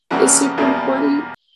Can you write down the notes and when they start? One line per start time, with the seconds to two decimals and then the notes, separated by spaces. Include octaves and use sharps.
0.11 F2 C#3 E3 G3 A#3 F#4
0.58 E2 B2 G3 A#3